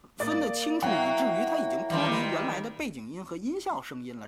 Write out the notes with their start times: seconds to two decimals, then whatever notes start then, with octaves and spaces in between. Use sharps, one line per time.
0.20 A#3 D5 D#6 A6
0.82 F#3 A#3 E4 F#5 G5
1.90 D#3 E3 G3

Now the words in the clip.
分得清楚以至于他已经脱离原来的背景音和音效声音了。